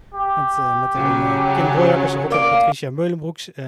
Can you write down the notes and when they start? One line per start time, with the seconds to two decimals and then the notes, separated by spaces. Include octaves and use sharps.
0.14 G4
0.93 C#3 F#3 C#4
2.30 A#3 A#4 D5 F5 D6 D7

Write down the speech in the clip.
Met, met erin Kim Royakkers, Rob en Patricia Meulenbroeks,